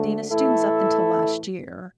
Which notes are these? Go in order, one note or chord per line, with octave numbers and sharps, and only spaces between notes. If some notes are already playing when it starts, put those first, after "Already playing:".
Already playing: D2 D3 A3
A2 E3 A3 E4 A4